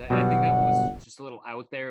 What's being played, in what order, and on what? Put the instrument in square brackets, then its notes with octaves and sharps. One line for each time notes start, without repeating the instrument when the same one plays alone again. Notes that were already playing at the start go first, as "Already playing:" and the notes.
[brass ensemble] G1 F#5 [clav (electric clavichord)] B2 F#3 G3